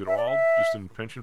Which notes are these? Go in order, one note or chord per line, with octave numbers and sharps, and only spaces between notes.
E5
D5
E5